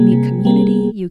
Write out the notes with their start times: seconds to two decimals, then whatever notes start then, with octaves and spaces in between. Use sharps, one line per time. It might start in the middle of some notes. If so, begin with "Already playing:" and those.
Already playing: C3 G3 A#3 G#4
0.12 C3
0.45 G3 A#3